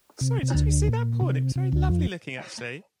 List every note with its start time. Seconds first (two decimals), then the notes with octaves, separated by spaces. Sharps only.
0.21 C3
0.43 C3
0.54 D2 D3
0.88 A#2
1.21 C3
1.56 C3
1.72 D2 D3
1.89 F2 F3